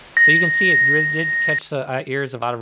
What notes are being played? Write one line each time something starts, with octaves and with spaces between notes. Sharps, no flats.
A#6